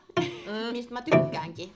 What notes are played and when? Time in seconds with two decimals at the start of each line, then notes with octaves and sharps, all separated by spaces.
0.17 F4
1.12 D2 C3 E3 E5 D6